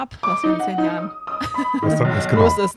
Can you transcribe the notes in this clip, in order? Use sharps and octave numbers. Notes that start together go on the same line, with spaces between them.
D6
D#4
F#5
D#4
D#6
D#6
B5
D#3
B1
B5